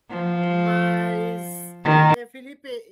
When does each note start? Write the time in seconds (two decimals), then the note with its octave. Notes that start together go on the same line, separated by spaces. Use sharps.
0.10 F3
1.84 D#3